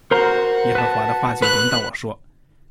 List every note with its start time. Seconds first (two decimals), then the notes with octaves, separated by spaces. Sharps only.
0.11 F#4 A#4 C5 A#5
0.75 B4 A5
1.42 B4 F#6